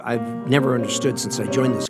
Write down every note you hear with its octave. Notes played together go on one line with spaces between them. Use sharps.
A#2 A#3
A#2
G3
G3 C4
A#2
C#4
A#2
C3
C3
C3
G3 C#4
G3 D#4